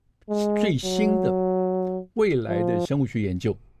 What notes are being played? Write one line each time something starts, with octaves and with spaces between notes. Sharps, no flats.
G#3
F#3
F3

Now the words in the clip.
最新的未来的生物学研究